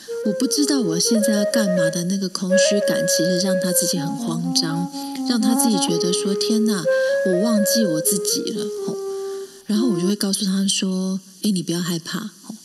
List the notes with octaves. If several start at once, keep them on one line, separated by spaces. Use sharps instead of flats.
A#4
C5
A#4
G#4
A#4
D#5
C#5
D#5
C#5
D#5
C#5
C#5
D#5
C#5
C#5
C5
C#4
A#3
C4
C#4
C#4
C4
C4
C#4
C#4
G#4
C5
C#5
D#5
C#5
C5
G#4
A#4
G#4
G4
F4